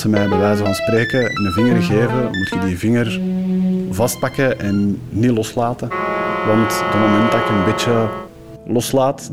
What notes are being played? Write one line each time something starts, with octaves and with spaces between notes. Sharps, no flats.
B4
G#3
E5
A6
B6
E6
B4
F3
C3
A3
A6
A#3
F#3
C6
F6
A2 F3 F#3 G#3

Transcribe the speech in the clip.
ze mij bij wijze van spreken een vinger geven, moet je die vinger vastpakken en niet loslaten. Want op het moment dat ik een beetje loslaat,